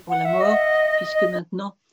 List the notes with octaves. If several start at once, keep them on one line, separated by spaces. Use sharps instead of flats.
F#5
E5
D#5
D#5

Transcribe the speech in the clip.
pour la mort, puisque maintenant,